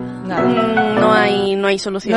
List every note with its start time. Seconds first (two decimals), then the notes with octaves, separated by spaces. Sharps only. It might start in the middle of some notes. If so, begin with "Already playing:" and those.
Already playing: B2 F#3
0.37 B2 F#3 E5
0.57 E5
0.77 F#5
0.96 B2 F#3 D5
1.16 F#4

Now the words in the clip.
Nada. mm, no hay no hay solución.